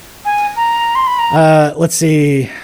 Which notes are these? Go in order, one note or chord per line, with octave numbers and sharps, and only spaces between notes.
G#5
A#5
C6
B5
A#5